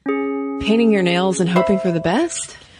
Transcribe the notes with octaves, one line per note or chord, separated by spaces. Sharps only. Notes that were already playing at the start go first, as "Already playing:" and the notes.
C#4 G#4
C5 E5 B5